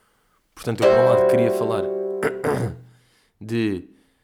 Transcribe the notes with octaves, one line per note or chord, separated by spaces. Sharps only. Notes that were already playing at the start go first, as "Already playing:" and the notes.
G3 E4 F#4 C5